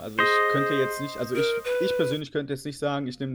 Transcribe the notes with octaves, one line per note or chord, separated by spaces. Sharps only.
G#4 C5 D#5
A#4
B4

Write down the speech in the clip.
Also ich könnte jetzt nicht, also ich, ich persönlich könnte jetzt nicht sagen, ich nehme